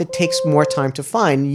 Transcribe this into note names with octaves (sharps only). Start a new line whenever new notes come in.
C5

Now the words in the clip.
It takes more time to find.